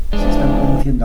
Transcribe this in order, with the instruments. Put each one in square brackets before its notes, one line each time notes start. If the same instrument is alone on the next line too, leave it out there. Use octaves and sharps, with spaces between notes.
[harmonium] E3 F3 [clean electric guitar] G#3 [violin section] D4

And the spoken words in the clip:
se están produciendo